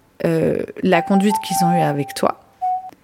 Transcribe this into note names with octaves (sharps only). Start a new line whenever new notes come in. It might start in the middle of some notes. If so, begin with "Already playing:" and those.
G5
G5
A5
G5
F#5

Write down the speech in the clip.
euh, la conduite qu'ils ont eue avec toi,